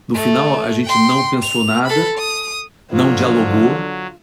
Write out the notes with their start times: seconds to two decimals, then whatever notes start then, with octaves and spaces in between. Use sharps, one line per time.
0.14 A3
0.84 G5 C6
1.42 F7
1.86 A4 B5
2.18 D#6
2.92 D3 F3 F#3 F4